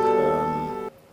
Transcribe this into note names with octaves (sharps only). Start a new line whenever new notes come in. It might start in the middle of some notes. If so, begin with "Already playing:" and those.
Already playing: B2 G3 A4